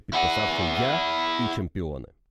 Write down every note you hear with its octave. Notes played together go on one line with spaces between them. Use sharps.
E4 F#5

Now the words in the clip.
підписавши Я і чемпіони.